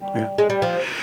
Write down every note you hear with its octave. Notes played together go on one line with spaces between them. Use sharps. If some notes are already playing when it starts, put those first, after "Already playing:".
Already playing: G3
G#3
G3
F3